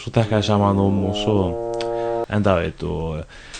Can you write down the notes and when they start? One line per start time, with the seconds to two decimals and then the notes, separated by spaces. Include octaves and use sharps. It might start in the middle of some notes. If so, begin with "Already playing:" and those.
0.22 G#2
0.59 F2
0.97 G#2
1.34 A#2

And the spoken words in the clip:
så täcker jeg saman om og så enda vet og